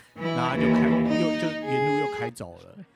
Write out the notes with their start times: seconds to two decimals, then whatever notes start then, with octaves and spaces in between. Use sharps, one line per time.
0.17 E3 E4
0.54 D#2 E3
1.07 D#4
1.64 G#4